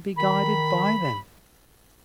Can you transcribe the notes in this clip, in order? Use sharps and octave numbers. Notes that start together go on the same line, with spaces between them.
D#3 B5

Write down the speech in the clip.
be guided by them.